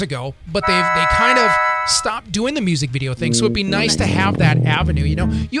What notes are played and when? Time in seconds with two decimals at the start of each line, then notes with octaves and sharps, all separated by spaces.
0.62 D#5 F#5 G#5 B5 E6
3.20 A#2
3.67 D#2
3.99 E1 G2
4.39 B2 D#3 E3
4.80 D#2 G#2
5.19 D#1 D#2 A3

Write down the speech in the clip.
ago, but they've they kind of stopped doing the music video thing. So it'd be nice to have that avenue. You know, you